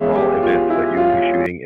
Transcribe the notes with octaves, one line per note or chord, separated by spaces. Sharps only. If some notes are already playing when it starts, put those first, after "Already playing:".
Already playing: E2 E3 G#3 C#4 E5 F5
G4
F4
E4
F4